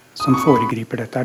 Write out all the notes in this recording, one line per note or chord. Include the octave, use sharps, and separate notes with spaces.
D#6
C#6
B5